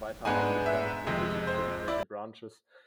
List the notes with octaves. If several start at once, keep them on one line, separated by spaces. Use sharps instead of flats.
G#2 G#3 B3 D4 G#5
E5
F2 C3 G#3
C5
E4 D5